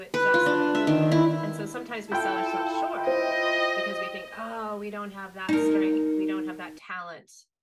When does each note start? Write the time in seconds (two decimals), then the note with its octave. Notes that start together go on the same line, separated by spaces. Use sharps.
0.14 B4
0.34 F4
0.46 D4
0.75 E5
0.87 D#3
1.12 E4
2.12 E4 F4 A4 G5 G6
3.07 C5 D#5
5.49 D#4 A#4